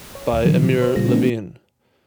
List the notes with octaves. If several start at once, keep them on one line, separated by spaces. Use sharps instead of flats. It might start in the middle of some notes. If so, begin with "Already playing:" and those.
C#5
D2
A#2 D3 D#3 F3 F#3
C5
A#2 C#3 G3 F4 A#6
E3 F3 A3 B3 C4 D4